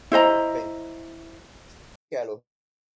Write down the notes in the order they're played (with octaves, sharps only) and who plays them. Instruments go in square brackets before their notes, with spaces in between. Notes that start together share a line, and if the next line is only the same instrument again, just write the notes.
[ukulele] E4 C5 D#5 A#5